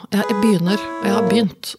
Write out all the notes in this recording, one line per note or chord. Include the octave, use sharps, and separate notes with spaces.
G#4 B4
E4 C#5
A2 A3 A#3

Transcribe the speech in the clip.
Jeg, jeg, begynner, og jeg har begynt.